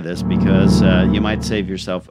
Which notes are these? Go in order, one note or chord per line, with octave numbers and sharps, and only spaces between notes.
D2 A2 C3 E3 F#3 A#3